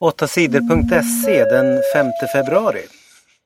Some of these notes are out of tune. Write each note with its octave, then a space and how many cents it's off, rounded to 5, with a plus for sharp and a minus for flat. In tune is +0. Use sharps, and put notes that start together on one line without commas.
A#3 +15
C#5 -10
E5 +35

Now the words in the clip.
8 sidor.se den 5 februari.